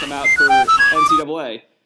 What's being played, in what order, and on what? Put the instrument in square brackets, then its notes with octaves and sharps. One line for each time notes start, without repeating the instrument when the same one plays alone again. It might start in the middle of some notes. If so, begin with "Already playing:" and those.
[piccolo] C7
F#6
G5
E6
G#6
D6
D#6